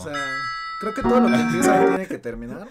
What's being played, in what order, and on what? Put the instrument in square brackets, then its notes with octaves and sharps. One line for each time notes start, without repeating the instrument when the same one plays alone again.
[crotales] E6 G#6 B6
[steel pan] A#3 F#4 A#5
[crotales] G6 D7
[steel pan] C#4 F#4
G4 A#4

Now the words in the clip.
sea, creo que todo lo que empieza tiene que terminar.